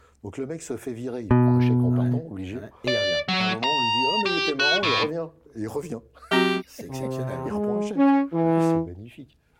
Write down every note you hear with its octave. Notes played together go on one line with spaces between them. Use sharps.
B2
D5
F#3
A#5
G4
F#4
A2
F#3 C4 F#4 G4
C3
G#3
C#4
E3